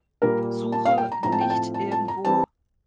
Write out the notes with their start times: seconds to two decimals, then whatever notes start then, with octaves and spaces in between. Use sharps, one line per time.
0.22 A#2 G3 A#3 A#4
0.72 A5
0.85 F5
0.98 G5
1.12 A#5
1.23 A2 F3 C4 A#5
1.32 A5
1.41 G5
1.50 A5
1.74 A5
1.92 A5
2.08 A#5
2.25 E3 G3 C4 A5